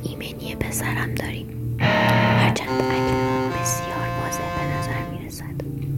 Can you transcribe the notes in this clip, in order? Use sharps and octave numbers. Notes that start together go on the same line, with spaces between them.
A#2 F#3 A3 C5 D#5
C3
F3